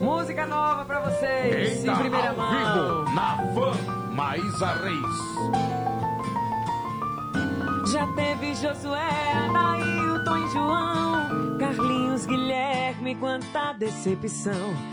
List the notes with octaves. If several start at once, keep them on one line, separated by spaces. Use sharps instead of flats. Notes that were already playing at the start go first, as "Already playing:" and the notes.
Already playing: A#2 F#3 C4 C5
D5
D5
C5
C3 G3 A#3
C6
D#6
F#6
D#6
D6
A#5
A#5
A5
A#2 F#3 A#3 G5
D6
D#6
D#6
F#6
D#6
D6
C6
A#2 A3 C4 A#5
G5
F#5
G5
A5
C6
A#5
A5
A#5
C6
D6
D#6
F#2 D#3 G3 C4 F#6
F#6
D#6
D6
C6
C6
A5
A2 G3 A#3 A#5
C6
D6
F#6
D#6
F#6
D6
C6
A#5
C6
D6
D6
F#6
C3 D#3 A3 C4 D#6
D6
D#6
D#6